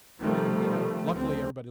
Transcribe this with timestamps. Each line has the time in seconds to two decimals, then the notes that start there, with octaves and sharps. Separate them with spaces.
0.21 C3 D#3 F3 G3 A3
1.13 D2 C4